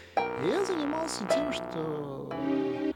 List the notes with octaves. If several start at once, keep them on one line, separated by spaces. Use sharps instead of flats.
B1 A#4 G5
F3 E5
E3 C#4 D#4 G4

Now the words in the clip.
И я занимался тем, что